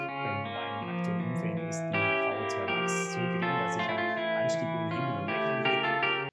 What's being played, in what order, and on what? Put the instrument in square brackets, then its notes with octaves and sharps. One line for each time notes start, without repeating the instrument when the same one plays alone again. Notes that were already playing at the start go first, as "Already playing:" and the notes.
Already playing: [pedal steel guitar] C#3 F4
C#4
A#3
F3
E3
E3
C#4 E4 G4
A#3
F3 G4 A#4
F3
C#4 F4 A4
A3 F4
E4
F4
E3 E4
E3
C#4 F4
A3 E4 G4
C#3 G4 A#4
F4 A4
C#3 G4 A#4